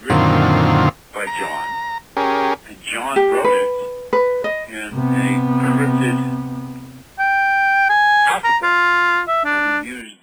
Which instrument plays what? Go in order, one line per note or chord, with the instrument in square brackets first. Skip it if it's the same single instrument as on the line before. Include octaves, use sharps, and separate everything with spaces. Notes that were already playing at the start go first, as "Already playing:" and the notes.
[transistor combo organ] F#2 A#2 D3 D#3 C4 F4
A#5
C#4 G4 G#4 A#4
[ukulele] G4
B4
B4
D#5
[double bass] C3 B3
[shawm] G5
G#5
A#5
F4
E5
D4